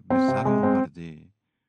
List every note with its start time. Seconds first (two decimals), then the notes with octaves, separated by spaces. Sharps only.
0.10 C4
0.28 C3
0.45 G#3
0.63 C4